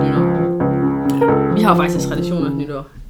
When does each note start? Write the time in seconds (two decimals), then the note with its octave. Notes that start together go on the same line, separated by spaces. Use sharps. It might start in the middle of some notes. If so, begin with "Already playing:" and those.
Already playing: C#2
0.16 F3
0.38 F3
0.60 C#2
0.82 C#3
1.05 C#3
1.21 A#4
1.28 C#2 A4
1.50 F3
1.72 F3
1.95 C#2
2.17 F3
2.40 C#3